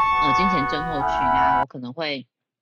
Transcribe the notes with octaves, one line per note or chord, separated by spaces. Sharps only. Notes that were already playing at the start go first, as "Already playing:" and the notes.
Already playing: A5 C#6
B3 F#4
A3 C#4 E4 F#5 B5